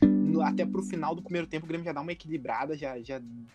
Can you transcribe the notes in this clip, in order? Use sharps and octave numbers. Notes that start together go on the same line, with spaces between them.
G3 B3 D4